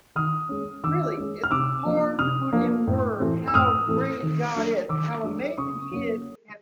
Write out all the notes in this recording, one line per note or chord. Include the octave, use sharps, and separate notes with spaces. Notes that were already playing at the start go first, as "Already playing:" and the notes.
D#3 D#6 F6
G#3 C#4
D#3 D6 E6
G#3 C#4
F6
C3 D6 E6
F3 A#3 D4
C3 D#6 F6
F3 A#3 D4
A2
E3 A3 C4
E6
A2 D#6 F6
E3 A3 C4
D#3
F#3 A3 D4
D#3 D6 E6
F#3 A3 D4
C#3 C#6 D#6
F#3 A#3 C#4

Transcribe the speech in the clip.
really, it's hard to put in words how great God is, how amazing He is, and